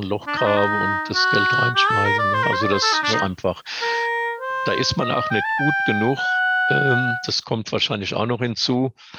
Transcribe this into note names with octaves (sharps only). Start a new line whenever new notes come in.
D4
D#4
D4
D#4
F#4
G4
A4
A#4
D5
C5
A#4
C5
D5
C5
A4
D#4
D4
D#4
A#4
C5
D#5
D#5
G5
A5
G5
F#5